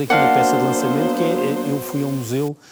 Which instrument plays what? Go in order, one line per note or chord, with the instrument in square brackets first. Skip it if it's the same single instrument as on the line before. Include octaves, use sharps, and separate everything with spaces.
[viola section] F#3 B3 C5 [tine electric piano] A#3 D4 F5 [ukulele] F#5